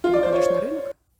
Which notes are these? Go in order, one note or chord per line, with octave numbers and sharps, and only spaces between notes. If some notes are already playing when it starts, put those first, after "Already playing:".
F4
D5
C5
C#5